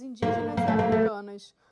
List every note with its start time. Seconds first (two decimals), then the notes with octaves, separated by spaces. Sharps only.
0.22 A#3
0.57 A#3
0.68 A3
0.79 A#3
0.92 A3